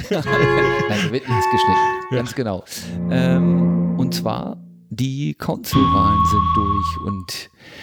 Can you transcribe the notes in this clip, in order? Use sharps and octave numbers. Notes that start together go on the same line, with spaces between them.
G1 C3 F#3 F4 G#4 C#5
F#4 A5
F2 A#2
E1 C#4 C#6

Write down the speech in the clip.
Nein, da wird nichts geschnitten. Ja. Ganz genau. Ähm, und zwar, die Council-Wahlen sind durch und